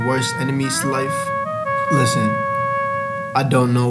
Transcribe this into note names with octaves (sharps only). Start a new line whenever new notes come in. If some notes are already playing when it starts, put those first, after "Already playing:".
Already playing: A#4
D#4
E4
C#5
C#5
C#5
C#5
D#5
C#5
C#5